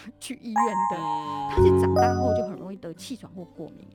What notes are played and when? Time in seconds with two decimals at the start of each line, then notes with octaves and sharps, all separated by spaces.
0.56 G#5 A#5 C6
1.57 F#2 C#3 F#4
1.96 D#5 F#5